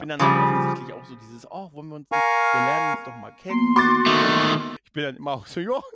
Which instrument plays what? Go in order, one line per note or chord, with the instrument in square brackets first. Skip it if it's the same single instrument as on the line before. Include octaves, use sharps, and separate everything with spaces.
[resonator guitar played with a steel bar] C#3 F3 G3
[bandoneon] A#4 F5 G#5 A#5 C#6
[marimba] A#3 B3 [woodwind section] C6
[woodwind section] F#4 [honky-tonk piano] C6 D6 A6
[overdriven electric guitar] D#3 A3